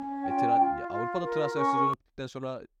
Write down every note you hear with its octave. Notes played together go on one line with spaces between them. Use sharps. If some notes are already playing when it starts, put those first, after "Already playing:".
Already playing: C#4
F4 G5
F4
F4
A#4
C#4 C#6